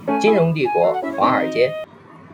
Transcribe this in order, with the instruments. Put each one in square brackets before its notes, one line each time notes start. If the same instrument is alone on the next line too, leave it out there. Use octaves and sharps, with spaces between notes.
[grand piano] A3 C#4 [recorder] G#5
[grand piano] E4 G#4
[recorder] G#5
[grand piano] F#4 A4
[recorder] F#5
[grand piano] C#4 E4 [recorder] E5
[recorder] C#5
[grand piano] C4 D#4 [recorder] D#5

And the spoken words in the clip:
金融帝国华尔街，